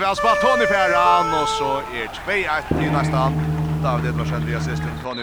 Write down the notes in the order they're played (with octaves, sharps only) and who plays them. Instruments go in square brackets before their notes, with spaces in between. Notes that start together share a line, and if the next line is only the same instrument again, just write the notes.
[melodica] D5
A4
[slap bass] D#2 D3